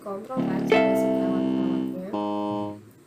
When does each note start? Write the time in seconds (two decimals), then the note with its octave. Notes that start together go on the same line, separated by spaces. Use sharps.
0.36 D1
0.72 C2 A4 E5 F5
2.13 G#2